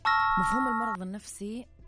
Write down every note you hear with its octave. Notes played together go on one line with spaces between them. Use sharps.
A5 C#6 E6 F6 A#6